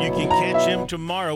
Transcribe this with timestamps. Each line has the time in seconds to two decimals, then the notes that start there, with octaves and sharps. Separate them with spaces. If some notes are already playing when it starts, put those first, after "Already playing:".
Already playing: B2 F#3 B3 E4
0.31 A#5
0.54 E5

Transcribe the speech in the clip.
You can catch him tomorrow.